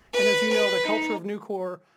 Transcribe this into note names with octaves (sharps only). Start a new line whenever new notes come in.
B4
B4
D#4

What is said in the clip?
And as you know, the culture of Nucor